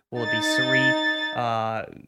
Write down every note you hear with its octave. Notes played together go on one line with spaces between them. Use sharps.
D#4 A6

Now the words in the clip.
Will it be Cirie? Uh,